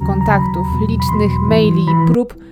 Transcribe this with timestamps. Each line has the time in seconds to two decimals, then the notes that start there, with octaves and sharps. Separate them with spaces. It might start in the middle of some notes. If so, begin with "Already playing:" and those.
Already playing: D#2 C#3 F#3 A#5
0.21 A#5
0.30 D#2 C#3 F#3 B5
0.70 E2 B2 F#3
1.00 B5
1.09 E2 B2 F#3 C6
1.48 G#2 E3
1.87 E3 B5